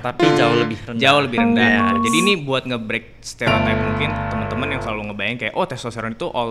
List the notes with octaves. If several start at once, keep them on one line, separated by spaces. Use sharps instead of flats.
D3 F4
A#3
A#6
C#6
G1 A3 D7 F7